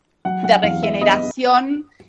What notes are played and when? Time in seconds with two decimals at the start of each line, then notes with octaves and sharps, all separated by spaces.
0.25 F#3 F#5
0.44 F#3 F#5
0.63 E2 F5
0.83 B3 E5
1.01 B3 D#5